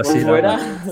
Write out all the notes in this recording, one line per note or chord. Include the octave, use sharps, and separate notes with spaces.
D#3